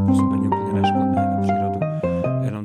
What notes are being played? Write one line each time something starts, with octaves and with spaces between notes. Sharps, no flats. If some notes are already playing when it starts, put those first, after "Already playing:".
Already playing: G2
C4
C6
G2
G3 A#5
G2
G5
C4
G2 F5
G3
F5
G2
D#3 D#5
F2 C5
C3 D#5